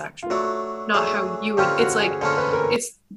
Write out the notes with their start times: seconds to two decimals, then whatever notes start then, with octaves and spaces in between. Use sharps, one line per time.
0.23 F4
0.30 F#3 A3 D4 F#4
0.94 F#3 A3 D4 G#4
1.57 D3 F3 A#3 C#4 F4 G4
1.79 F#4
2.00 G#4
2.21 D3 F3 A#3 C#4 F4 A4
2.38 B4
2.53 A#4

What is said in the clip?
sexual not how you would it's like it's